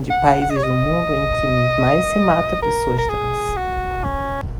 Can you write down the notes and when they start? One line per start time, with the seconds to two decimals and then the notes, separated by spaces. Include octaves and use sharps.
0.10 F#5
0.41 F#5
0.50 D#5
0.57 C#5
0.63 D#5
2.62 A#4
2.98 A#4
3.09 G#4
3.57 F#4
4.04 C#4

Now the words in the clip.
de países do mundo em que mais se mata pessoas trans.